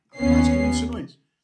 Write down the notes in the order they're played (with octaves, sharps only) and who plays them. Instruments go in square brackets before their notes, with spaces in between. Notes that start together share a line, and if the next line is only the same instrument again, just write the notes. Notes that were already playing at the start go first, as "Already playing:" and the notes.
[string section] D#2 B3 C#4 C7